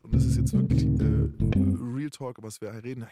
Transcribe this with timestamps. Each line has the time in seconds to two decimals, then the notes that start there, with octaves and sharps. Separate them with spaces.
0.13 C#2 A2 C3
0.53 C3 G3 A3
0.70 C#2 A2 C3 D#3
1.00 D2 A2 C#3
1.40 F#1 A2
1.55 F#2 G3 B3 C4